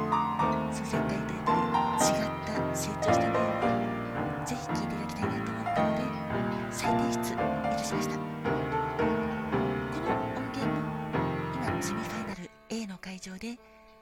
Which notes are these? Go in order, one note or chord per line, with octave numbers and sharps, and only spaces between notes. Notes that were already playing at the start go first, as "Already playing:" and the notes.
Already playing: F2 D3 A3 C6 D#6
A#5 D6
D#2 D#3 A3 C4 A#5 D6
D2 C3 D#3 A3
F1 F2 D#3 A#3 A5 C6
G5 A#5
A5
F2 C3 D#3 D#5 G5
F2 C3 D#3
D#5
A1 A2 F3 A#3 D5 F5
C5 D#5
A#1 A#2 G3 A#3 D5 F5
F1 D#2 D3
F2 D#3 A#3
A1 A2 G3
F5
F2 D#3 A3 D#5 G5
C2 A#2 G3
C2 A#2 F3 A#3 F5 A5
D#2 D3 A3 C4 D5 F5
D5 F5
G2 D#3 G3 A#3
D2 C3 D#3 A#4
A4
F1 D#2 D#3 A3 A#4
D2 C3 G3 A#3
A#1 A2 A3 C4 A4
D#2 D#3 A3
F2 C3 D#3 A#4
A1 G2 F3